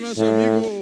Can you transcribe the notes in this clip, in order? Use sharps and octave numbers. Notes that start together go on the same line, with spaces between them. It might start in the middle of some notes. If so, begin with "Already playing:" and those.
A2